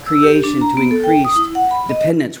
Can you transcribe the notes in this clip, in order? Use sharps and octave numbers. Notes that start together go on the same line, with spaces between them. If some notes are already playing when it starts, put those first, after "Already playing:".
E6
G4
D4
A#5
B3
A4
G5
D#6
E4
F#5
B5
D#5